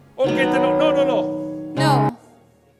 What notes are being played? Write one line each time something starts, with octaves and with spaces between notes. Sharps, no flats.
D#3 F#3 B3
C#3 G#3 D#4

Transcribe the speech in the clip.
o que te no, no, no, no. No,